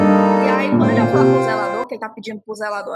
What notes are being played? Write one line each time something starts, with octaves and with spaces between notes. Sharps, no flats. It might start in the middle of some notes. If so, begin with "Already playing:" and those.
Already playing: G2 A#3 D#4 A4
A#2
A2 F4 C5 G5
A#2
C3